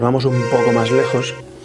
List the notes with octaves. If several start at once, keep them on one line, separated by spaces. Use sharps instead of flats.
A#4 C5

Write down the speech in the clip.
vamos un poco más lejos,